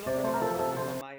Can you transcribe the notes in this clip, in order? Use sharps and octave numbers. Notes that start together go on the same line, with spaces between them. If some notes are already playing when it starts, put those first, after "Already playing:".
C3 D5
A3 C5
A#4
F3 A4
C3 A4
C3 C5